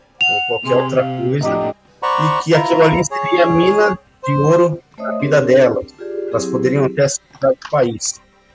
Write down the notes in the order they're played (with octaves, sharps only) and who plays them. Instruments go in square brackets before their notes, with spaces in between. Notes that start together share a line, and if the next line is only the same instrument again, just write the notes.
[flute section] F#5 [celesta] F7
[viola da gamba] C3 [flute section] G#4 C6
[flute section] F5
[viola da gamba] F2 A2 D4 [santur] G4 D#5 F#5 [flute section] A#5
[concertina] C5 D5 F#5 A#5 B5 C#6
E4 F4 A#5
G#4 C#5
C5
[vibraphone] A3 C5 C#5 D#5 E5 D#6
C4 D4 G4 G#4 A#4 C#5
F4 G4 G#4 D5
F#3 C4 E4 G4 G#4